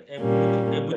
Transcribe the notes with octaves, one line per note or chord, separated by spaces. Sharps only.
A#2 G3 A#3 C#4